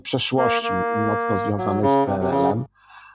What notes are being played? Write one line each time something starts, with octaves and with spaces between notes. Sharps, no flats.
A#3
A#3
F#3
C#3
C3
C3
C#3